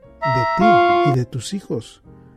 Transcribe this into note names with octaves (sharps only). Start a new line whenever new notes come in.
E5 A#5
F4 F5 C#6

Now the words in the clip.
de ti y de tus hijos,